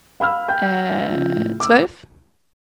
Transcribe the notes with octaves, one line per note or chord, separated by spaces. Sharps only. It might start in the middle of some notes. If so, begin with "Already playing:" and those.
F5 B5 E6 F6
G5 G6
C#3 F3
A2
D6 E6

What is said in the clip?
äh, 12.